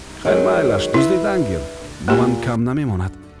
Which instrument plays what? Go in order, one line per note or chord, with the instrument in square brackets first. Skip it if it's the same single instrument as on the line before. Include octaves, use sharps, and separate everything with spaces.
[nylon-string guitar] D#3 F#3 G#3
[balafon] E4 [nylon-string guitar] B4 E5
[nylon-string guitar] A#2 [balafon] A#3 G4